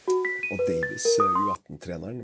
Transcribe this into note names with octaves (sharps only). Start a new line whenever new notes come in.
F#4
B6
D#7
B4
A6
A#4
D#6
C6